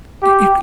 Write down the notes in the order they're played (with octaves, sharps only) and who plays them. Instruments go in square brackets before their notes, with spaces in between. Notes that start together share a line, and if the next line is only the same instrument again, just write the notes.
[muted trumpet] G4